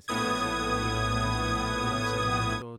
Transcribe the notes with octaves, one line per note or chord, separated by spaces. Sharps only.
A#1 A2 B3 D#6 G#6